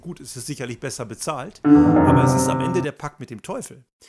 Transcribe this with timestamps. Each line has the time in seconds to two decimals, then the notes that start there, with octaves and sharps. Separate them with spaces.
1.65 D3
1.75 E2
1.86 G#2
1.96 F#2
2.07 C3